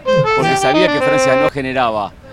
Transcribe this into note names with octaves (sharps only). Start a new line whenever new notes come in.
C5
A4
G4
G4
D#4
D4
C4